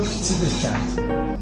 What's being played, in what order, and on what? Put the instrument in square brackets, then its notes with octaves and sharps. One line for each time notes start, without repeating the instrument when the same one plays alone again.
[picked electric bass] A2 C3 F3
A2 F3 F#3
[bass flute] B3
[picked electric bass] B1 [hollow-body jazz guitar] A#4
[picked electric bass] D#3 [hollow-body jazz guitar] C#5 G5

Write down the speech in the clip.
پیچیده کرد.